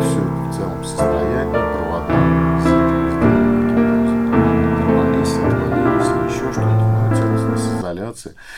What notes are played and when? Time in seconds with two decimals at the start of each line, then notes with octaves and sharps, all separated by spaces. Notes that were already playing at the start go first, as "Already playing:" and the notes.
Already playing: C2 C3 E3 A3 A4 C5
0.98 D2 D3 F3 A3 C5 E5
1.54 A#4 D5
2.10 D2 C3 E3
2.65 C4 E4
3.21 A#1 A#2 G3 A#3 D4
3.77 A#3
4.32 F1 E2 E3 A3
4.88 A3 C4
5.44 C2 A#2 G3 A#3 D4
5.72 D4 F4
5.85 E4 G4
5.99 D4 F4
6.55 A1 A2 F3
7.11 C4 E4
7.30 A3 C4
7.48 A#3